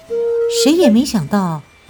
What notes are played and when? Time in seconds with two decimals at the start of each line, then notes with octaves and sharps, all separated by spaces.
0.10 A#4
0.81 D5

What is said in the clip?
谁也没想到，